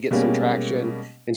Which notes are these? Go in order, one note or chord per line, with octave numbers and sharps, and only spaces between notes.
B2 G3 G#3 A#3 C#4